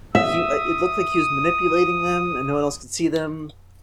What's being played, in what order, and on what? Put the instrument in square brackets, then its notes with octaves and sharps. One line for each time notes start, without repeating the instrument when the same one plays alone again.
[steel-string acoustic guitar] E5 [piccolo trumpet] D#6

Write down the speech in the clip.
you, it looked like he was manipulating them, and no one else could see them.